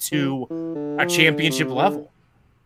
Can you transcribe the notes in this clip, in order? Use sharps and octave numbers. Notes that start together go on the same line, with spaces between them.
F3
E3
D3
F3
D3
C3
D3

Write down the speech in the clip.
to a championship level.